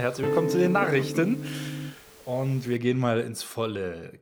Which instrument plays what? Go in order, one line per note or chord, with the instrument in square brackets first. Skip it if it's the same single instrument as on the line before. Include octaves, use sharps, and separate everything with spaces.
[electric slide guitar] D3 C4 D#4 [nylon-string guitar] A4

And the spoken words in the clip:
Herzlich willkommen zu den Nachrichten. Und wir gehen mal ins Volle.